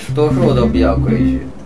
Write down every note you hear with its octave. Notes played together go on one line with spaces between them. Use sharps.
C3
C3 C4
A3
C2 G3
A3
C2 C4
C3 D4
A3
C2 C4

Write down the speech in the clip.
多数都比较规矩，